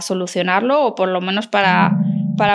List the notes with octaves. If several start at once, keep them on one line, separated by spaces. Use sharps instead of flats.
F3
G#3
G3
D3
A3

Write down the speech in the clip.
solucionarlo o por lo menos para, para